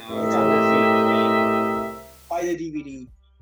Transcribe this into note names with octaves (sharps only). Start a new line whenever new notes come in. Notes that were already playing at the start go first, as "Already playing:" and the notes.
A2 C4 G4 A#4 D#5 E5